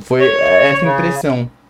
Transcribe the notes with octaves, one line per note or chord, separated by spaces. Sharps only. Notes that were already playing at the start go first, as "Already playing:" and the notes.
C#5
C#3